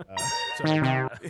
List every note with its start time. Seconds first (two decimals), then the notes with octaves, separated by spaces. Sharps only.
0.17 A#5
0.64 D#3
0.82 C3